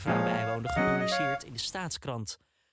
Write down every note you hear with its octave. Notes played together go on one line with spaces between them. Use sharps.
A#2 F3 G#3 C#5 F5
F5
F#3 C#4 G#4 D#5 F#5
D#5
C#5 F5